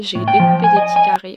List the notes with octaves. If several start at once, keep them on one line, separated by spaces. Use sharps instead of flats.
A2
G5
F3
G#5
D#5
G#5